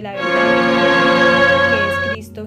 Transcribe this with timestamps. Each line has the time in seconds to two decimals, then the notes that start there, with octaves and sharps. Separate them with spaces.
0.18 F3 A#3 C#4 C#5